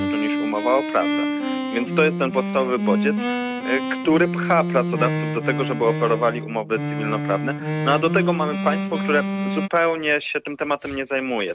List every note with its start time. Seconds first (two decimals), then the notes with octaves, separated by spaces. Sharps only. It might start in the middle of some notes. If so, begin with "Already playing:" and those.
Already playing: D4
0.55 D#4
0.99 D4
1.43 C4
1.87 F3
2.32 G3
2.75 G#3
3.20 B3
3.64 C4
4.08 F3
4.96 D#3
5.41 D3
5.85 D#3
6.73 D3
7.62 D#3
8.05 F3
8.50 G3
8.94 G3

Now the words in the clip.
prostu niż umowa o pracę. Więc to jest ten podstawowy bodziec, e, który pcha pracodawców do tego, żeby oferowali umowy cywilnoprawne. No a do tego mamy państwo, które zupełnie się tym tematem nie zajmuje.